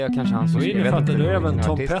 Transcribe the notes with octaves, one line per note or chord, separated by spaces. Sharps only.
B3
G3
E3
C4
G3
D3
F#3
F#2
F#2
E2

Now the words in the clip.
är kanske han som Då skrev. Inte det även Tom artisten.